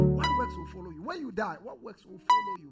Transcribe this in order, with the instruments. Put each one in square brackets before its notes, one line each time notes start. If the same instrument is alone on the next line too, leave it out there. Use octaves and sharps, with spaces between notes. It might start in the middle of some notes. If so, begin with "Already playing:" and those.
Already playing: [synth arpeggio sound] D2 D3 F#3
B5
B5